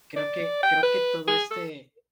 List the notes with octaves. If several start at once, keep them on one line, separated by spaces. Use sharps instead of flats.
D5
G5
B4
G#4
A4